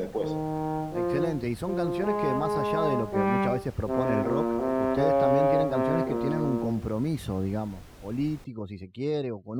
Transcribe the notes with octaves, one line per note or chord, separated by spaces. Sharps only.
D#3
F3
F3
G#3
G#3
G3
C3
A#2
C3
C#3
C3
A#2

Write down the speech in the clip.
después. Excelente, y son canciones que más allá de lo que muchas veces propone el rock, ustedes también tienen canciones que tienen un compromiso, digamos político, si se quiere, o con